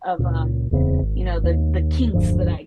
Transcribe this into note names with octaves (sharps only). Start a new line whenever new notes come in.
C#2 A#2
D1 E2 C#3 C4
G#1
D#2
E1 D2 G2 F3